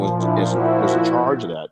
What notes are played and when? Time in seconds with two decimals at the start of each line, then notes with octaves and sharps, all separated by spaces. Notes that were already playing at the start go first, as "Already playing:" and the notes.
Already playing: A#2 F3
0.17 D4 E4
0.54 E4 F#4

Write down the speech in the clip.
was, is in, was in charge of that.